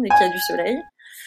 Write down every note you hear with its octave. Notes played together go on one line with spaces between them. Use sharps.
G#5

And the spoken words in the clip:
dès qu'il y a du soleil.